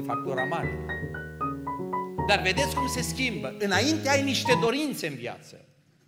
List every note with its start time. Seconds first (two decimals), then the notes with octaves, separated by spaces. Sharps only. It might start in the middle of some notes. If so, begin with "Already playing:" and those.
Already playing: C#3
0.12 D#6
0.25 F#3
0.38 A#6
0.63 D#2 B6
0.89 A#6
1.02 D#2
1.14 F#6
1.40 C#3 D#6
1.67 B5
1.79 F#3
1.93 B5
2.18 D#2 A#5
2.38 F#5
2.56 D#2 A#5
2.77 B5
2.95 E3
3.35 G#3
3.73 G#2
4.12 G#2
4.45 A#5
4.50 E3 B5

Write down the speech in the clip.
factura mare. Dar vedeți cum se schimbă. Înainte ai niște dorințe în viață.